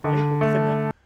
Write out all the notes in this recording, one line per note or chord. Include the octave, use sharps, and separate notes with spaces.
D3
A3